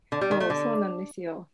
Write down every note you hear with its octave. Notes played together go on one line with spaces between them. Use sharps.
D3
G3
D#3
A3
D3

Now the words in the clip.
そうそうなんですよ。